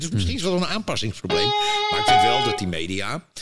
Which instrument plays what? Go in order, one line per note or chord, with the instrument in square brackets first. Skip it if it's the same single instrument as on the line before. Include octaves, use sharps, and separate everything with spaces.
[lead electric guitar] G#4
[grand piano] F#5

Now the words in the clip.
Dus misschien is het wel een aanpassingsprobleem. Maar ik vind wel dat die media,